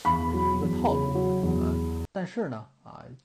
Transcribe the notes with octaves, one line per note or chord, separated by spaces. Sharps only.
E2 B5
F#3
E2
C#3
F#3
E2